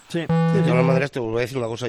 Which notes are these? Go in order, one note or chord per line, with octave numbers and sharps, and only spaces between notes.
E3